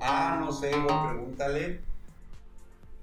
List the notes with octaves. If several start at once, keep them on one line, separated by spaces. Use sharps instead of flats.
C#3
D3
D#3